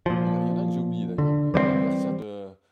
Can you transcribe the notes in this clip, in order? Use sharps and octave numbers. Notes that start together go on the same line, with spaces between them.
A#2 F3
D3
E3 G3 A3 C4